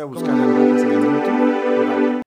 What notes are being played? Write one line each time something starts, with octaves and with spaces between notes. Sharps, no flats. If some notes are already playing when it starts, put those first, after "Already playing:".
B3 D4 G4 A4 B4